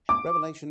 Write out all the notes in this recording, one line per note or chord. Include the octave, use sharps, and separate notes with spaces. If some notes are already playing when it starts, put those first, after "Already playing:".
D6